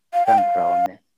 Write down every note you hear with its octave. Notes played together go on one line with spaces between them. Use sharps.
F5
G5
F5